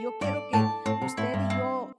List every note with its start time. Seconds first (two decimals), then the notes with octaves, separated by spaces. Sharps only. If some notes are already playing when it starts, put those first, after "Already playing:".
Already playing: A4
0.21 G2 D5
0.53 A2 A5
0.86 A2 C4
1.02 C3
1.17 A2 E4
1.34 G2
1.50 C4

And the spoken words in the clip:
yo quiero que usted y yo